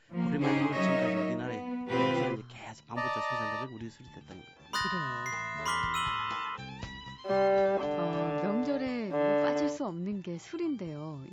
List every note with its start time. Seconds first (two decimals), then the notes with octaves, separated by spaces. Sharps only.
0.11 F3 A#3
0.41 C#3 C#4 D#4 G4 G#4 C5
0.72 F#3 D#4 A#4 C#5 D#5 E5
1.44 B3
1.88 B2 B3 C4 F4 G4 B4
2.97 D5 D#5 A5 A#5
4.73 B5 C6 D#6 F#6 A6 A#6
5.26 C7
5.66 B5 C6 D6 F6 B6 G7
5.94 E6 D#7 F#7 G7
7.26 G3
7.82 D3
9.12 D3